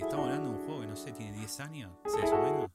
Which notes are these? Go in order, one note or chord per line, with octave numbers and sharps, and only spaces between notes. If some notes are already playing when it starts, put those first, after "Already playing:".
Already playing: E4 F#4 G#4 A4
D4 F#4
G#4
A4
E4 G#4
F#4 A4